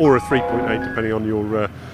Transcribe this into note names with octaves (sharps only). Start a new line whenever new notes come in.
G#5 C#6 D#6
B4 C5 D#5 F5 G#5 B5
A3 C4 F#4 D#5 G#5 F#6
G#6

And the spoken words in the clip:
or a 3.8, depending on your, uh,